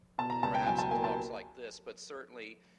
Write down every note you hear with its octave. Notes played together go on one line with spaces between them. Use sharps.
B2 A5
A#5
C#2 A5
G5
F#3 G#5
A5
A#3 G#5
A5